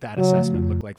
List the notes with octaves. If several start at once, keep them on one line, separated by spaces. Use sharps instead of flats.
C#3 F#3
F3 A3
F2